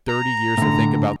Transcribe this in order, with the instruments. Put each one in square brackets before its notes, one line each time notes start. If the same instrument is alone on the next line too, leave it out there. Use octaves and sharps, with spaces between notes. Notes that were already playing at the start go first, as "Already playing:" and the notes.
[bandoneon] A#5
[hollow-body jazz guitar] A2 D3